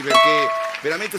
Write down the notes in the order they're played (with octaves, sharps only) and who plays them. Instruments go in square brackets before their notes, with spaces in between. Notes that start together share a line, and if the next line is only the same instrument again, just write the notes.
[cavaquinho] E5 C#6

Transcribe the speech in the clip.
perché veramente